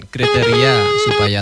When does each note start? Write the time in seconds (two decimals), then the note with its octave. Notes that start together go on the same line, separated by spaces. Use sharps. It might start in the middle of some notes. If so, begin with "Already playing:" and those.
0.23 G#4
0.43 A#4
0.53 G#4
1.11 G#4